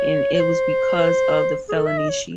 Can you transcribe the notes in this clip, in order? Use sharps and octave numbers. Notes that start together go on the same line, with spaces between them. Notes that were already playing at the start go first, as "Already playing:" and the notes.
Already playing: C#5
C#5
C5
G#4
A4
E5
D#5
C#5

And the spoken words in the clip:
and it was because of the felony she